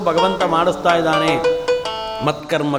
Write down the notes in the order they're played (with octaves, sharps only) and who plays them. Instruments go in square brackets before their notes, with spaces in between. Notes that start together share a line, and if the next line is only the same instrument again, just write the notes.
[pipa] A#4
D3
C3
D5
E3
B4
B4
A3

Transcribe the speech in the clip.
ಭಗವಂತ ಮಾಡಿಸ್ತಾ ಇದ್ದಾನೆ. ಮತ್ಕರ್ಮ